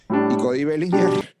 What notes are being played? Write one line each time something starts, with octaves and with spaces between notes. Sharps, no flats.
A2 G3 D4
B2 G3 D4 G4